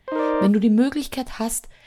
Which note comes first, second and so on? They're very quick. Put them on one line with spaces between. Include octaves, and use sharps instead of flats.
C5 D#4 A#4 D5